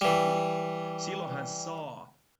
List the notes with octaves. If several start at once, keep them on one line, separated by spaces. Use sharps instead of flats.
E3 G3